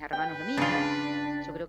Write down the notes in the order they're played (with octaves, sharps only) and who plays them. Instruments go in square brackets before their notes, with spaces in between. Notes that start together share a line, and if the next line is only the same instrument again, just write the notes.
[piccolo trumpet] B4 [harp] G5
[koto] C#3 F4 [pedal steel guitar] D4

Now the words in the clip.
hermanos lo mismo. Yo creo